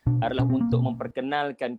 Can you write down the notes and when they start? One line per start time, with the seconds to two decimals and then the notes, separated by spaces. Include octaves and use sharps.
0.07 B2 D4
0.39 B2 C#4
0.50 C4
0.61 A#3
0.72 B2